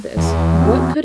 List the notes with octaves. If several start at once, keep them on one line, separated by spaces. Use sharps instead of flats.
E2 E3
C4 F#4